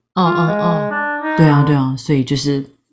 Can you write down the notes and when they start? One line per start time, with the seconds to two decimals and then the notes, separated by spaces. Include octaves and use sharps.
0.24 F4
0.47 G#3
0.91 D4
1.21 D#4
1.47 D3